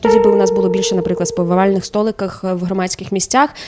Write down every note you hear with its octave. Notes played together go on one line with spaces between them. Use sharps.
A4 A#4